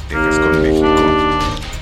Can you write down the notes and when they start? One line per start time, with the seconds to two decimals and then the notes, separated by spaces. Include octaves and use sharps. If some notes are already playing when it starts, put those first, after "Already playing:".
0.13 D#2 A#3
0.82 D4